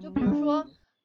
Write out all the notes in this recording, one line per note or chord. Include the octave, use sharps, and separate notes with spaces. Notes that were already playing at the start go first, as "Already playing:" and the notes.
C#4
B3
G3
D4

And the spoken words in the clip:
就比如说、嗯